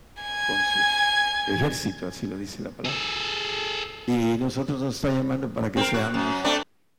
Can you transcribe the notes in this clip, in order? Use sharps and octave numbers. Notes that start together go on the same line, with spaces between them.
G#5 G#6
G#4 A4
C4 A#4
F#4
F#2
A3 C4 D4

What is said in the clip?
con sus ejércitos, así lo dice la palabra. Y nosotros nos está llamando para que seamos